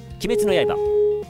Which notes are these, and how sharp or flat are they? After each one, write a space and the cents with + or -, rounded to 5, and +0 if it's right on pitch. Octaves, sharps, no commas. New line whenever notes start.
G#4 +5